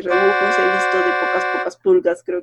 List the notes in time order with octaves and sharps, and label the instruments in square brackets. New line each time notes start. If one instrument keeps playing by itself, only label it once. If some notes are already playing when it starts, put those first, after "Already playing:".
[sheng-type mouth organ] F#4 C5 D5